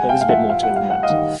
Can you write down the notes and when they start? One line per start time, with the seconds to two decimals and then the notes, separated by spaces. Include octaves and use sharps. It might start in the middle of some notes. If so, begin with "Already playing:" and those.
Already playing: G3 G#3 F#5 G#5
0.09 F5 G5
0.21 F5
0.29 F3 E5 F#5
0.49 F5
0.63 F#5
0.70 G3
0.76 F5
0.90 F#5
1.03 D#5 F5
1.10 D#3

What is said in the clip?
But there's a bit more to it than that.